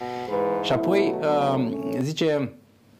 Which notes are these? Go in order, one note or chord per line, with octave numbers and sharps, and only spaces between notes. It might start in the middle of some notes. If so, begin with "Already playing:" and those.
Already playing: B2
G#2 E3 G#3 B4
B2 F#3 A3 E4
F#2 D3 F#3 A3 B3
A3 C#4